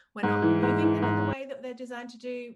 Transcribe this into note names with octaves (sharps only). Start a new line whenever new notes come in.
G#2
E3
G#2
E3
G#2